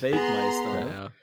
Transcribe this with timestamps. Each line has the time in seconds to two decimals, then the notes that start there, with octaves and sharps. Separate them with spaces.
0.13 B3 G#4 A#5 C6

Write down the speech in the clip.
Weltmeister. Ja, Ne? ja.